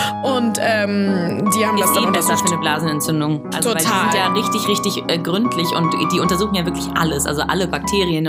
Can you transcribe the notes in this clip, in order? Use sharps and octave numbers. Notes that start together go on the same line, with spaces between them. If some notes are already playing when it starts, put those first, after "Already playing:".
Already playing: G#2 G#5
G#3 B3 D4
G#2
G#3 B3 D4
G#2 C#6
B5
G#3 B3 D4 C#6
D6
G#2 B5
C#6
G#3 B3 D4
C#6
B2
F#3 C#4
B2 C#6
B5
F#3 C#4 D6
D6
B2 C#6
F#3 C#4
B2 C#6
B5
F#3 C#4 C#6
D6
D2 C#6
C#3 F3
D2
C#3 F3
D2 B5